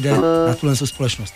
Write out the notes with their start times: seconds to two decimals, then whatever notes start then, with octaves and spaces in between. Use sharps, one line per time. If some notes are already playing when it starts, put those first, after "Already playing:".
0.11 A2
0.16 F#2
0.22 E3